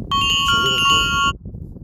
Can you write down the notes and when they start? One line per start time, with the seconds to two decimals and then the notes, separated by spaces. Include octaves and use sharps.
0.11 C#6 G7
0.21 F7
0.30 F#7
0.48 F6 F#7
0.66 F#7
0.78 F7
0.85 C#6 F#7